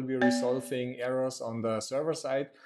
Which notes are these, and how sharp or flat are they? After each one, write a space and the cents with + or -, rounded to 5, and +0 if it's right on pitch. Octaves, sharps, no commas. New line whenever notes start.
B3 +0 D5 -40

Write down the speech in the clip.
We're resolving errors on the server side.